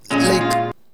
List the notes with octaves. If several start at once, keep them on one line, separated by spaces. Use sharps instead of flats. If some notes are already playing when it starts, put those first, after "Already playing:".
A#2 G#3 C#4
F4